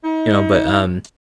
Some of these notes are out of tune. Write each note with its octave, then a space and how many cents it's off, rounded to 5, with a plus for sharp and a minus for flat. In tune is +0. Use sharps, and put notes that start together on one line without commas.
D#4 +40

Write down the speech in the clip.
You know, but um,